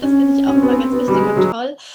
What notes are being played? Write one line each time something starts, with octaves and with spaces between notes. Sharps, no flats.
C#4
C#4
C4
B3
C4
B3
G3
G#3
F#3